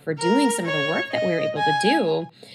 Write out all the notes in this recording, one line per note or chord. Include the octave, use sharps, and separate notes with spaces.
A#4
C#5
D#5
G#5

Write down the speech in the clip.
for doing some of the work that we're able to do